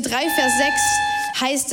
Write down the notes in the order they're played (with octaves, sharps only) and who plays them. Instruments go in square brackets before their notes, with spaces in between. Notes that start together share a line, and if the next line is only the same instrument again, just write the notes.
[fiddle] G#5 A5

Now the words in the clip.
3, Vers 6 heißt